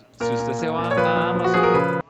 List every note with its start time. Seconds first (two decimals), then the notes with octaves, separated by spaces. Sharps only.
0.20 A#2 A#4
0.40 A#2
0.59 A#2
0.78 A#2
0.91 C#5
0.97 F3 B4
1.16 F3
1.35 F3
1.44 F#4
1.54 F3 G#4
1.63 A#4
1.74 C#3 B4